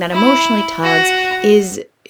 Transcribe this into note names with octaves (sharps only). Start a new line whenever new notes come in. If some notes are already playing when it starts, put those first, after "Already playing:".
E4
F#4